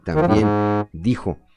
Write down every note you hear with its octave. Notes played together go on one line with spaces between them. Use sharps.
D#3
F3
A2
E2
G#2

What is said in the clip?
también, dijo.